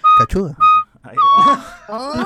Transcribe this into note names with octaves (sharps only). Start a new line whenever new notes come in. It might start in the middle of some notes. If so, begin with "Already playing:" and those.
D#6
D#6
D#6
C#6